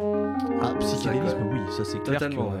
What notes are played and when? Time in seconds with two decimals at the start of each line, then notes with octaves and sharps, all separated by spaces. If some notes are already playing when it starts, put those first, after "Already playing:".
Already playing: G#3
0.14 C#4
0.24 C#4
0.34 C4
0.44 A#3
0.51 G4
0.58 F4
0.67 D#4
0.75 G#3 C#4
1.05 G3
1.36 D#4
1.51 F4
1.67 G#4
1.77 F4
1.88 D#4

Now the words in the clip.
Ah, psychédélisme, oui, ça c'est clair totalement que, ouais.